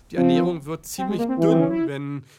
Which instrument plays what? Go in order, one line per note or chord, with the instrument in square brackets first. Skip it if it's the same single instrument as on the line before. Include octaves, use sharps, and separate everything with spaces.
[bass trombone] F3 [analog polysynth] C4
[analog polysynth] C4
G#3
A#3
C4
[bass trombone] E3
[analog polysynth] C4
C#4
E4